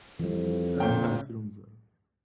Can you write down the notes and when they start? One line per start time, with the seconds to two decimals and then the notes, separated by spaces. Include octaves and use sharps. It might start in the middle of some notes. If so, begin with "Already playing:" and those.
0.19 F2 E3 G3
0.80 A#2 G5